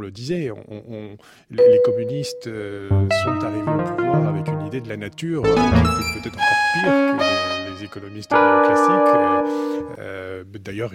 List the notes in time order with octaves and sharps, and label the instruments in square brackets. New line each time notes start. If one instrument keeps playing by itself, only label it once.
[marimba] B4
[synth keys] G2
E5
D#4
D#3
F3
F4
D#3
D#3
[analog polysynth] A1 A4
A1 B3 G#5
E2 A2 E3 A#3
E6
D7
[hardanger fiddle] G#5
C#4
D#5
[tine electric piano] D4 A#4 B4 [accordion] D5 G#5